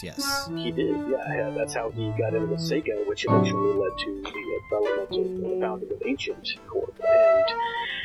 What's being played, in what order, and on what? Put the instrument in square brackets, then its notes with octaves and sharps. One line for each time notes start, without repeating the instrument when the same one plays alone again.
[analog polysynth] C#4
E3
D4
D3
A2
E3
[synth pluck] A2 C3 F#3 [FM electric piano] D4 C#6
[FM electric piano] C6
[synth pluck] B4 D5
[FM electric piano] F#3
F#3
[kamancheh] E5
A#4